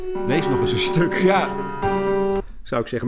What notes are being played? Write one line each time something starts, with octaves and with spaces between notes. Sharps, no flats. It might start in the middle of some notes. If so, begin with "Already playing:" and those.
Already playing: F#4
G3
G4
C#3 F#4
C#3
G3
G3
C#3
C#3
G3 G4
G3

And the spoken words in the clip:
Lees nog eens een stuk. Ja. Zou ik zeggen.